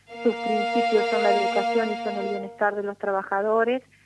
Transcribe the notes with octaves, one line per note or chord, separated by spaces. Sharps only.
A#3 F5